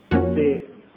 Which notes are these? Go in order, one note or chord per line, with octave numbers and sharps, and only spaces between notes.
F2 F3 A#3 C#4 F#4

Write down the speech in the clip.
te